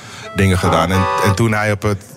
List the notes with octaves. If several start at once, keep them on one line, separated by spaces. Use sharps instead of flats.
E5
F3 A#3 C4 C#4 G#4
G4 B4 C#5 A5 B5 D#6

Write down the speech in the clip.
dingen gedaan. En, en toen hij op het...